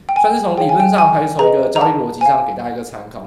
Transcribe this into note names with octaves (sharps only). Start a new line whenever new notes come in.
G5
G#5
G#4 C#5 F5 G5
G#5
G5
G#5
G#4 B4 D#5 A#5
A#5
A5
C5 F5 G#5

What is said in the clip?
算是从理论上还是从一个交易逻辑上给大家一个参考。